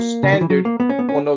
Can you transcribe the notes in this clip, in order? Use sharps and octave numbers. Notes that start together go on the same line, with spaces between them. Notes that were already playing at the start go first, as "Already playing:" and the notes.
Already playing: A#3
C#3
D#3
E3
F#3
A#3
B3
C#4
B3
C#4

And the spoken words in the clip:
standard cuando